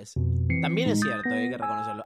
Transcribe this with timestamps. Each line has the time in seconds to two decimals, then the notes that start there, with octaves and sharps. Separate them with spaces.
0.16 F2 B2
0.50 E3 C4 C7 C#7
0.86 A2 G#3 D#4
1.02 D#6 G6 A6
1.24 B3 A#6
1.62 G#5 E6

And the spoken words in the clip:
es. También es cierto, hay que reconocerlo.